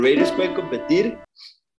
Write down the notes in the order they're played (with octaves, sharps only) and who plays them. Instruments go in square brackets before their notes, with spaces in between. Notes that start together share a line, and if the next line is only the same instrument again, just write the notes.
[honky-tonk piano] D4 E4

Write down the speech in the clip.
Raiders pueden competir.